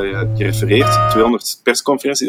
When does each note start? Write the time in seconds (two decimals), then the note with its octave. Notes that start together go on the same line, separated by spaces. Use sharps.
0.12 A2
0.81 F#3 D#5 F5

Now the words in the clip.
gerefereerd, 200 persconferenties.